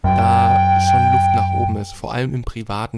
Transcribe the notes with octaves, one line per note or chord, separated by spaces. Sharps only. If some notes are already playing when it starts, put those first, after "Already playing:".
F#2 G5